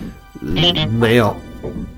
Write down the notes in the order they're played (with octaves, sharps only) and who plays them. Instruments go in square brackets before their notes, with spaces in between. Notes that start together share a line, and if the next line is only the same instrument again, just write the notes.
[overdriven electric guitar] D#3
F3
D#3